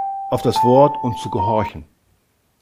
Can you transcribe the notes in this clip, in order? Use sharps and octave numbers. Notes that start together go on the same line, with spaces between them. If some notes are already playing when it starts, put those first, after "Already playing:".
Already playing: G5
A5
A#5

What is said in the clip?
auf das Wort und zu gehorchen.